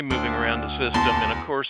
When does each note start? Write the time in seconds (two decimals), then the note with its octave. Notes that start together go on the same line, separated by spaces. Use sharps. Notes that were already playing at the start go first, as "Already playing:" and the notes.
0.10 D2 D4 C5
0.94 E2 A5 C6